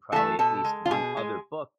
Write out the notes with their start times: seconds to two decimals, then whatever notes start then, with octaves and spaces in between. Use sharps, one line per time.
0.12 E3 A3 A4
0.39 B2 A4
0.65 G#3
0.86 F4
0.91 B2 G#4
1.17 G#3